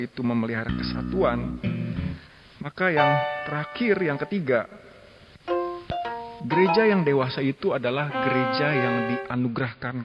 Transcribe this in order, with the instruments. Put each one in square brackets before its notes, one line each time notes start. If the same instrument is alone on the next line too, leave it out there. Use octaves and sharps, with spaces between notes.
[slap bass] B1
A#2 E3 F3 G3
D#1 F2 D3 F#3
[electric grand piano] D5 F#5 A5
[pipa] F4 C5
F5
A#3
B3 D#4 A#4
E4 A#4 G#5
[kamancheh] C4
G4 C#5